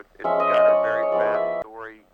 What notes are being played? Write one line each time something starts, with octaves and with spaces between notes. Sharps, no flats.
F3 G#3 C#4 E5
D#5
D5
C#5
C#5
F3 G#3 B3 E4 D5
E5